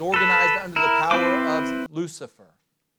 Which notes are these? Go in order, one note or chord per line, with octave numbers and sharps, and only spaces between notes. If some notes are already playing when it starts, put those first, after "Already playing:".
A4 B4
E4 A#4
C4 E4 B4 C5 D6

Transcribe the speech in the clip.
organized under the power of Lucifer,